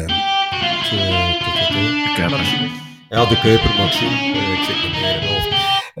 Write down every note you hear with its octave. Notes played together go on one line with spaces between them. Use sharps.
G4
F#4
F4
F4
E4
E4
F4
F4
E4
D4
C#4
B3
F4
G4
G4
F4
F4
E4
D#4
C#4
D4
D4
D#4
E4
D#4
E4
G#4
G4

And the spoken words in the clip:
te, ja, de Kuiper Maxime, ik zit met mij in mijn hoofd,